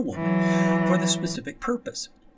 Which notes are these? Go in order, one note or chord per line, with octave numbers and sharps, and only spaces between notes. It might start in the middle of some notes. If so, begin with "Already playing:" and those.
E3 F#3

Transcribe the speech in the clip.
woman for the specific purpose.